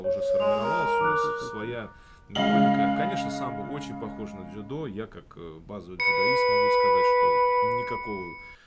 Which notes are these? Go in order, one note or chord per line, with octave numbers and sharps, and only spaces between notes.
C#5
C#5
G#3 F7
A#4
D6 F#6
C#3 G#3 F5 F#7
B4 C#7